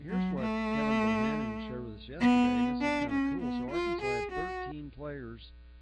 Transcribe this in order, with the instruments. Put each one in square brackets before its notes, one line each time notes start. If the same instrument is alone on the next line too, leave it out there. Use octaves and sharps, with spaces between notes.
[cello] F#3
A3
B3
D4
C#4
B3
F4
G#4
F#4